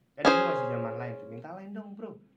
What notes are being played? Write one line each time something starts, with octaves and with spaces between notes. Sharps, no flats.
C#4 G#4 C5